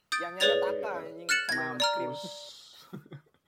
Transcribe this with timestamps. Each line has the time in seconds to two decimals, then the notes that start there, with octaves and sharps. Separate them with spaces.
0.12 D#6 G6 A6 D7
0.40 G#4 B4 C#5 D5 A6 F7
1.29 F6 F#6 A6 C#7 E7 F#7
1.49 G#6 A#6
1.80 D5 A#5 F6